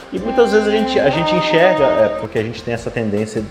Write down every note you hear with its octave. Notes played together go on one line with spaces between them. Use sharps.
C4
D#4
D#4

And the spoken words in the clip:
E muitas vezes a gente, a gente enxerga, é, porque a gente tem essa tendência